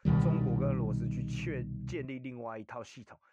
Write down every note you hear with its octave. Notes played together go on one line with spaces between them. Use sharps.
C2 B2 D#3 G3